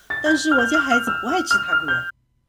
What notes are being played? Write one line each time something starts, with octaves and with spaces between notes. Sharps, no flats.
A6
G6
F6
G6
F6
F6
E6
E6
F6
F6
G6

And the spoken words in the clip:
但是我家孩子不爱吃汤圆。